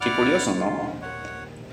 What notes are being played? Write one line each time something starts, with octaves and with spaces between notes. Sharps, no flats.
E4 D5 F#5 D6 F6
F4
C#5 F#5